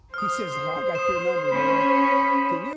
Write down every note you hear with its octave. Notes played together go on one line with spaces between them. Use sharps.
C5 D#6 F6
D#6 E7
C#4 B5